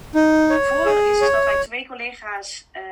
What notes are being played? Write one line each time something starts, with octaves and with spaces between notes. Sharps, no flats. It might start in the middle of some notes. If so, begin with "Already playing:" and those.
D#4
C#5
G#4
C#5